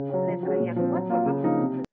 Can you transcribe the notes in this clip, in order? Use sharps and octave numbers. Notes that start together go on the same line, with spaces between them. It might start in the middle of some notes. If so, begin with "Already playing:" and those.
Already playing: C#3
F#3 C#4
F3
G#3 C#4 F#4
A#2
F3 C4
F#3
A#3 F4
C#3
F3 A#3 D#4
C3